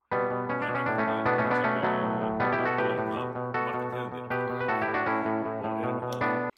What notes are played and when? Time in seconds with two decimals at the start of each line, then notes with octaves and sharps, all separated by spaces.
0.11 B2 G3 B3
0.30 B2
0.49 B2 C#4
0.62 D4
0.69 B2
0.75 C#4
0.86 A2 D4
0.98 A3 C#4
1.07 A2
1.25 B2 B3 D4
1.38 A3 C#4
1.45 B2
1.51 B3 D4
1.64 B2 A3 C#4
1.83 B2 F#3 A3
2.02 A2
2.21 A2
2.40 B2 G3 B3
2.53 E4 G4
2.59 B2
2.65 F#4 A4
2.78 A2 G4 B4
2.98 A2
3.16 B2
3.35 B2
3.54 B2 F#4 A4
3.74 B2
3.92 B2
4.12 B2
4.30 B2 G4 B4
4.50 B2
4.60 B4
4.68 A2 F#4 A4
4.82 E4 G4
4.88 A2
4.94 D4 F#4
5.06 A2 C#4 E4
5.25 A2
5.45 A2
5.64 A2
5.83 B2
6.02 B2
6.21 A2 B3 D4